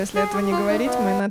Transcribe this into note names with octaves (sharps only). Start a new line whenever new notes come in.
G#4
G4
F4
D#4
B3